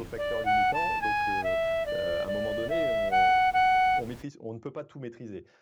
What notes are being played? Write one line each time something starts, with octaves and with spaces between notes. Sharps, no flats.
D5
F#5
A5
G#5
E5
D5
D5
E5
F#5
F#5